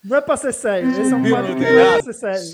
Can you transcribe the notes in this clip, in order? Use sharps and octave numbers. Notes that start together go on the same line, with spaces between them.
C4
C3
A#4